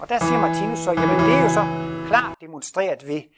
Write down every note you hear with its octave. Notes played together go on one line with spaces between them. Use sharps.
E3
E3
F#3
E3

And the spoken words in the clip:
Og der siger Martinus så, jamen det er jo så klart demonstreret ved,